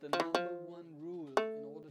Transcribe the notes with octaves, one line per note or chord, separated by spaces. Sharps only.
F3
E3
F3
A3